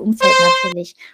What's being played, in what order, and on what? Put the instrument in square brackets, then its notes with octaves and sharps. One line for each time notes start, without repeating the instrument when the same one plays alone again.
[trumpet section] C5